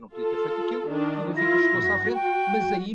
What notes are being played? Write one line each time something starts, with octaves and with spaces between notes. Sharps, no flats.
F4 A4
D#3 D4
E4 F4 A#6
F#4
G5